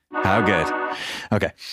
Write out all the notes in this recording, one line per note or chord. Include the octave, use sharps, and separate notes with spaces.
B3 D4 D#4 F#4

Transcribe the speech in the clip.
How good. Okay.